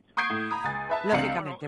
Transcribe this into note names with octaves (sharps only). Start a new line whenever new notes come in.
C#6 D#6 G6 G#6 C7 D7
A2
A#5 B5 D#6
C#2 G#5 A6
B4 E5 A5
C#2 C4 D4 F5 C#7 F#7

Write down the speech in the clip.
Lógicamente,